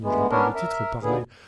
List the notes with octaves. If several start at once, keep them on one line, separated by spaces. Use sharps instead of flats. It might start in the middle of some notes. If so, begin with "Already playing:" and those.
D2 G#3 B3
B3 C#4 D4 A#4
A#4 E5
D#2 D3 B3 G#4